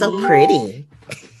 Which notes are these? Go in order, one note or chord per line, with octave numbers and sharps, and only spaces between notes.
B5
G4
G5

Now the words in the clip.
so pretty.